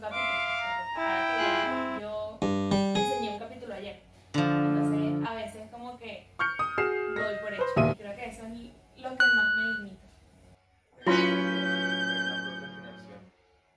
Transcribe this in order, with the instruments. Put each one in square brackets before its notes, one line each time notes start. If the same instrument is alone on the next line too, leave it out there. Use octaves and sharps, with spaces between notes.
[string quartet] E5 C6 D6 [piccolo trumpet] F5
[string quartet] A#5
[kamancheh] E4 [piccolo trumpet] G5
[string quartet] F4 G#4 F#6
C4
[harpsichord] G2
G3
G#4
[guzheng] D3 F3
[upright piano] C#6 F6 G6 C#7
D#6
F#4 G#4 F6 C7 E7
D#5 A#6
B4 C5
E1 D#2 A#2 E5 D#6 D#7
[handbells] F#6
[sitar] A2 C#4 B4 [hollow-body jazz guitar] F#3 [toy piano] E4 F4 C6 [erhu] G6